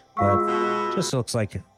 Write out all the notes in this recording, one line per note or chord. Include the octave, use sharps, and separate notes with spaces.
G#3 F4 F5 C#6 E6
B2